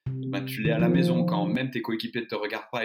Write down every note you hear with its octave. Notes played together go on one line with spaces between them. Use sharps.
C3
D#3
F3
F3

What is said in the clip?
Eh ben, tu l'es à la maison quand même tes coéquipiers ne te regardent pas